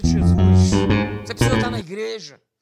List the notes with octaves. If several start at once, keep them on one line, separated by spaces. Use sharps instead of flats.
E2
F2
F#2
G2
G#2
A#2
A2